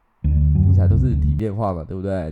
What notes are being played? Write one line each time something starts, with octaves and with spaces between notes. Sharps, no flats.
D2
F#2
C2
D2